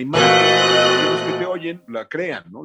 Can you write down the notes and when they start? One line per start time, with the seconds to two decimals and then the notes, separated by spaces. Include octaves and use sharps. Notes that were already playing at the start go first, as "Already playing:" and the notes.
0.14 A#2 E3 A3 C4 F#4 D#5 F#6